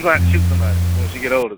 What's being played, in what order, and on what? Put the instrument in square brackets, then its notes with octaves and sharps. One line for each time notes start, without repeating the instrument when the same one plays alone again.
[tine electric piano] F2